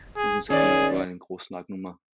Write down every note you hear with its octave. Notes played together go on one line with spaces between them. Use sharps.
G#4
D#2 C#4 G#4 D5